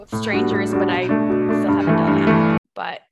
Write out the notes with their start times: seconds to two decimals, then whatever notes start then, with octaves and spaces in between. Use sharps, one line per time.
0.13 A2
0.32 G3 D4 F#4
0.51 A2
0.71 G3 D4 F#4
0.90 B2
1.09 A3 D4
1.30 B2
1.49 A3 D4
1.68 G2
1.87 E3 A3
2.07 G2
2.27 E3 A3